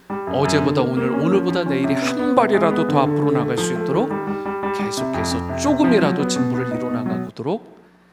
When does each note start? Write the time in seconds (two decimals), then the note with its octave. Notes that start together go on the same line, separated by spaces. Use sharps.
0.10 G3
0.27 F#2
0.45 F#2
0.61 D3
0.79 A#3
0.97 A#3
1.14 C#4
1.32 F3
1.49 F3
1.66 C#4
1.84 C3
2.02 B3
2.19 B3
2.36 C3
2.53 G#3
2.71 B3
2.88 D3
3.06 D3
3.23 A3
3.40 A3
3.58 F3
3.76 A3
3.93 D#3
4.11 G3
4.27 G3
4.45 G3
4.63 G3
4.79 G3
4.97 C3
5.14 F2
5.31 F2
5.49 C3
5.67 C3
5.84 F3
6.01 F#3
6.19 B3
6.36 B2
6.54 B3
6.71 D#4
6.89 B2
7.06 F#3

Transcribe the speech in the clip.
어제보다 오늘, 오늘보다 내일이 한 발이라도 더 앞으로 나갈 수 있도록 계속해서 조금이라도 진보를 이뤄 나가도록